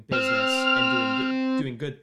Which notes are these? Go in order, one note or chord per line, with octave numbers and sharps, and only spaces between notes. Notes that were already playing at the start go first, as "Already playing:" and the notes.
C4 F6